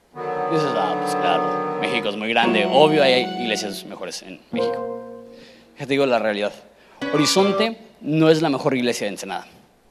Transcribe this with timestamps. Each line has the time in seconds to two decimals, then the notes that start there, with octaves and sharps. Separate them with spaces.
0.14 D3 D#3 F#3 B3
2.43 F#3 G#3 E4 F4 C#5 F#5 A#5
4.53 A#3 C5
7.01 C#4 B4
7.16 D6
7.38 A2 G3 C5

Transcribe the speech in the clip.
dices, ah, pues claro, México es muy grande, obvio hay iglesias mejores en México. Ya te digo la realidad. Horizonte no es la mejor iglesia de Ensenada.